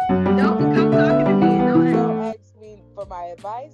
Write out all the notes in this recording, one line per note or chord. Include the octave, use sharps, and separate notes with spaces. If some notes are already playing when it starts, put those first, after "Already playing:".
Already playing: F#5
F#2
G3
A3
D3
A3
D3 E5
B3 E5
G3
E3 F#5
B3
E3
A3